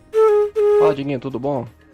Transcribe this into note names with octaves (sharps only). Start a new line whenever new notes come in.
A4
G#4
A4
G#4